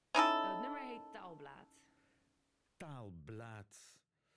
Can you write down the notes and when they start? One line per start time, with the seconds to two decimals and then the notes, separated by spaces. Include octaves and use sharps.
0.15 C#4 D#4 E4 A4